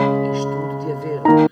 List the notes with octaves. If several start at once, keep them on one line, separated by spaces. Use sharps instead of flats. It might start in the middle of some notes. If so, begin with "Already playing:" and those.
Already playing: C#3 G#3 C#4 B5
D#3 A#3 D#4 A#5